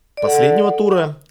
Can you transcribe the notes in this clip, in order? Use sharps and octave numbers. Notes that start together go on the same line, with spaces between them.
D5
A4
F#5